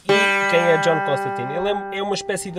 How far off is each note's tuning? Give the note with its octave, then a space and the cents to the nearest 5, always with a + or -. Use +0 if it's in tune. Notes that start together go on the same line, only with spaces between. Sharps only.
G3 +10